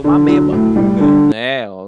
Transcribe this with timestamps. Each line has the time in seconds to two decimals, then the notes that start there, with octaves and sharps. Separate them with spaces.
0.04 D3
0.28 F#3
0.52 A2
0.76 G3
1.00 D3